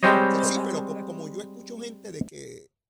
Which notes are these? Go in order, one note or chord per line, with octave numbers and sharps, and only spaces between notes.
G3 G#3 C4 C5 C#5 D#5